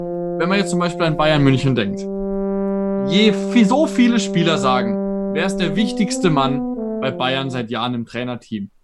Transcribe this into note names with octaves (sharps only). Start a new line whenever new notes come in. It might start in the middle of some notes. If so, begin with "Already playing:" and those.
Already playing: F3
G3
G3
B3
C4
B3
A3
F3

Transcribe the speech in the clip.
wenn man jetzt zum Beispiel an Bayern München denkt, je so viele Spieler sagen, wer ist der wichtigste Mann bei Bayern seit Jahren im Trainerteam?